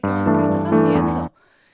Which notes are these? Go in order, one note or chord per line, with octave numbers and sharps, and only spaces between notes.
G2
E3 A3 D4
G2
E3 A3 D4
E2